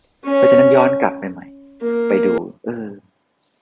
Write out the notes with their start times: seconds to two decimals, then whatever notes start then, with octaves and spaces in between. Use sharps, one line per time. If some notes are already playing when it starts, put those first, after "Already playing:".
0.24 C#4
1.82 A#3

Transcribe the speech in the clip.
เพราะฉะนั้นย้อนกลับไปใหม่ไปดู เออ